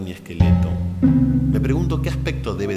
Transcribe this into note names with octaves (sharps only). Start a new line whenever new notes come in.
F2 F#3
C2 D#3 B3 C4